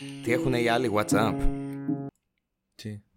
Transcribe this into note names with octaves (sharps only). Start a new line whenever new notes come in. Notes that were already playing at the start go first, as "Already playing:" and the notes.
Already playing: C#3
E3
C#3
C#3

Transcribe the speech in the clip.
Τι έχουν οι άλλοι WhatsApp. Τι;